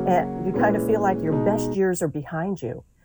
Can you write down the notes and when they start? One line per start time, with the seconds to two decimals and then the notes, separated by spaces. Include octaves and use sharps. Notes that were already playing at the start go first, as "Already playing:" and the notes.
Already playing: C#3 F#3 A#3 C#4 F#4
0.54 A#2 G#3 C#4 E4 B4
1.31 B2 G#3 D#4